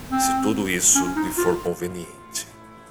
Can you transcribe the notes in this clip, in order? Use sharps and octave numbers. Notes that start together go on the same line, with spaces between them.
C4
C#4
D#4
F4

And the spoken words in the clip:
se tudo isso lhe for conveniente.